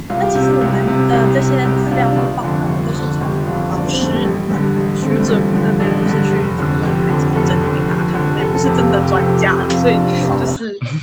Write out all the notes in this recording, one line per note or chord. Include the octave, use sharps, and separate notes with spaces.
C2 F4
G4
C3 G4
F4
C2 G4
C3
C2
C3
C2 G4
D4
C3 F4
D4
G1 F4
F2 D3
G1
F2 D3
G1 G4
F2 D3 F4
G1 D4
C4
F2 D3 A3
G3
A1
G2 D3
A1
G2 D3 C4
A3
G3
A1 F3
G2 D3 F3
A1 D4
G2 D3
F1
F2 D3
F1 G4
F2 D3
F1 A4
F2 D3
F1
F2 D3
F1 A4
A4
F2 C3
F4
F1 G4
G4
F2 C3 A4
G4
F1 G4
G4
F2 C3 F4
F4
F1 D4
C4
F2 C3 D4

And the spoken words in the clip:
那其实我们的这些资料或报道的，都是从老师们、学者们那边就是去访问来，然后整理给大家看。我们也不是真的专家，所以就是